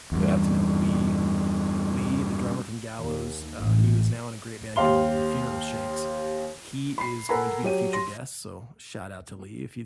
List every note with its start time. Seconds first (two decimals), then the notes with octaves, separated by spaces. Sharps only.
0.12 E2 G2
2.96 D#2
3.57 A1
4.76 D#2 G4 F5 C6 G7
6.98 B5 C7
7.29 A4 A#4 F#5 G#5 A#5 B5
7.63 F#3 G4 C#5 D#7
7.93 C6 A#6